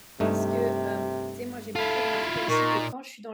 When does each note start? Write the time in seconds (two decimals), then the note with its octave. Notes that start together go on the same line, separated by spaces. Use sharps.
0.20 G2 C3 A3 D#4
1.75 E4 F4 A4
2.48 A#2 D#4 A#4 C#6